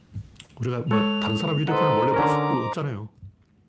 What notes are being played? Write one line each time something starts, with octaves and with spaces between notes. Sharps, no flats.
G#3 A4 C#5 F7
D#4 A4 B4 C5 F#5
D3 C#4 A#4 A#5 D6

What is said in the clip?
우리가 뭐 다른 사람 휴대폰을 몰래 볼 수 없잖아요.